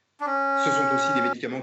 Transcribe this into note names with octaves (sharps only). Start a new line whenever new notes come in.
D4
C#4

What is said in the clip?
Ce sont aussi des médicaments